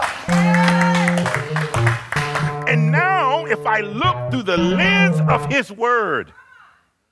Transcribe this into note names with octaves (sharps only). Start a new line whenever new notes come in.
F3
B2
D3
D#3
D3
A#2
D3
D3
D#3
D3
B2
F#3
F#3
F#3
F3
D#3
D3